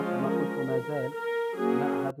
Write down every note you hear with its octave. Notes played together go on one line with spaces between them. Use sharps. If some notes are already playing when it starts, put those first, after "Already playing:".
Already playing: F3 G#3 C#4 F4
A#4
A#4
F#3 A#3 C#4 G#4